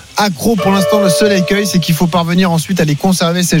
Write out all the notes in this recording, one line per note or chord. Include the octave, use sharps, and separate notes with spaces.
A3 D5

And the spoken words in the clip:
accro pour l'instant, le seul écueil, c'est qu'il faut parvenir ensuite à les conserver ces